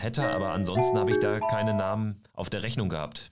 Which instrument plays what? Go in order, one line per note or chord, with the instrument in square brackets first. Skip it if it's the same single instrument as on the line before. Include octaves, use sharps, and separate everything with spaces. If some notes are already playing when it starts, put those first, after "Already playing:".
[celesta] D#4 C#5 A#6
[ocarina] F#4 [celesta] E5 F#5 A5
[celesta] D#4 G#4 G6
[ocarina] E5 [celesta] A5 B5